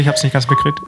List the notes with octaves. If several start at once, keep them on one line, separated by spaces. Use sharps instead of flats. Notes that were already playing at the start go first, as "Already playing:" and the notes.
D#5
C#6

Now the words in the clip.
Ich habe es nicht ganz bekriegt.